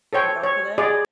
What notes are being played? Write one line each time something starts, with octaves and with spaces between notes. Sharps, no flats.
A4 C5 C#5 G5
C#5
G#4 D5 D#5